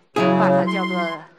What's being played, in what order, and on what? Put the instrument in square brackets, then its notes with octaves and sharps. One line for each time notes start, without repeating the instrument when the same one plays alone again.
[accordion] C#3 [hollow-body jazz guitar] F#3 E4 G#4
[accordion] C6